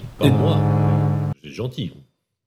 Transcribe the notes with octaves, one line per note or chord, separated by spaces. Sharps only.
G#2 D3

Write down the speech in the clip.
par, mois gentil.